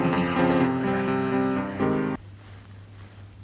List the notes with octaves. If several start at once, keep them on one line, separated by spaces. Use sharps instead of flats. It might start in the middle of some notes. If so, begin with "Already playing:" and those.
Already playing: F2 C#3 F3 C4
F2
C#3 F3 C4
C3
G3 C4
C3
G3 C4
G2
D#3 G#3 C4 G4